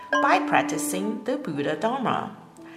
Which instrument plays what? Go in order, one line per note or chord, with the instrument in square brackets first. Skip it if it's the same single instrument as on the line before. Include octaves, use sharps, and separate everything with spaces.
[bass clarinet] D4 [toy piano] D5 C6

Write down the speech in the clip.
by practicing the Buddha Dharma.